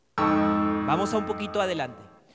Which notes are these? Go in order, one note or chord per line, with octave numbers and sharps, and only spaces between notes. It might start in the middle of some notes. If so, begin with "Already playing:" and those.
F2 G#2 A4 G5 C#6 E6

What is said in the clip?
Vamos a un poquito adelante.